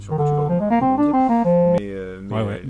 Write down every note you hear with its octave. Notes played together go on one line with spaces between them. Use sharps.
D#3
D3
F3
G#3
A#3
C4
D4
C4
A#3
F3